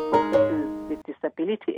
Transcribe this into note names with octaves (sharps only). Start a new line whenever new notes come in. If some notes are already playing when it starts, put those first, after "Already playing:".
Already playing: A#3 D#4
G#3 A#4
G#2 C#5